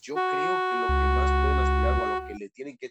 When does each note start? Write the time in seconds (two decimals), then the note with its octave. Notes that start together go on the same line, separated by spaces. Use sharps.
0.16 F#4
0.89 C#2